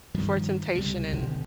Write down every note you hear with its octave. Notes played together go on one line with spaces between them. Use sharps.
G2 D#3 F3
C#2 C3 G3
F#1 B2 D3 D#3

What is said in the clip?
for temptation and